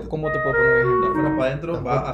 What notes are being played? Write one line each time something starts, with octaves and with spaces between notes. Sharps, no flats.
D#5
A#4
F#4
D#4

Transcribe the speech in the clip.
cómo, cómo te puedo poner un De ejemplo? afuera para adentro De va afuera.